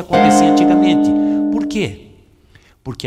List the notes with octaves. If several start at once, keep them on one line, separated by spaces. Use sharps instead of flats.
G#3 D4 A#4 C5 F5 F#5